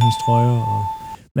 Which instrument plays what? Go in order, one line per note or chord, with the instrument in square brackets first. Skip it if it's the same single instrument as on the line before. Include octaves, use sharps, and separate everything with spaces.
[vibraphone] A5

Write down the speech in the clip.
hans trøjer. Og... Men